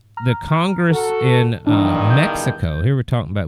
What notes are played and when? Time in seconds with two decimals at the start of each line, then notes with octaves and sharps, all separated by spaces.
0.17 A#5 F6
0.90 F#4 A4
1.67 E2 G2 D#3 E3 D4
2.10 G6